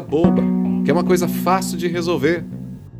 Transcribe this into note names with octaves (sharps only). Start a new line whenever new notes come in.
F#3 B3